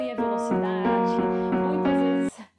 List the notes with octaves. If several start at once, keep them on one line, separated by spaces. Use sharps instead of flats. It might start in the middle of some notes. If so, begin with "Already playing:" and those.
Already playing: D#5
A#3
F#3
A#3
F#3
F#3
C#4